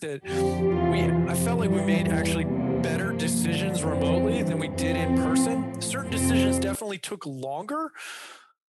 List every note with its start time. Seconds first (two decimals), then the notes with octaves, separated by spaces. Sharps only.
0.24 F2 D3 F3 G4
0.68 E2 C3 E3 F4
1.13 F2 C3 F3
1.58 G2 E3 G3
2.02 E2 E3 G3
2.47 E2 C3 F3 A#3
2.92 G2 F3
3.36 G2 D3 F3
3.82 F2 E3 C4
4.26 G2 E3
4.70 F2 E3 C4
5.15 A2 F3
5.60 A2 F3
6.05 F2 C3 F3 C4